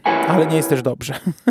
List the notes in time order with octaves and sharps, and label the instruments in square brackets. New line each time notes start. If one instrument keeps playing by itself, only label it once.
[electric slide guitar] E4 A#4 B4 C#5 F#5 G#5